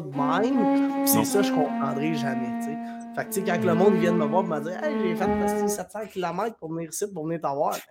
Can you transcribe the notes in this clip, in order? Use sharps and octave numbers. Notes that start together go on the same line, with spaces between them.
C4
C#4
C#4
C4
A#3
A3
A3
G#3